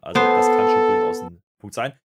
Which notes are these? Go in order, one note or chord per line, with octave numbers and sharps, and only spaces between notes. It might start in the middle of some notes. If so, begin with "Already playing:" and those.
B3 A4 C5